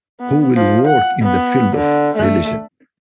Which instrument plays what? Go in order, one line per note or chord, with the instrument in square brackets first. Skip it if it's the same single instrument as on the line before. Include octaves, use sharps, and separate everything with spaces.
[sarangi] B3
F3
F#5
B3
D3
A3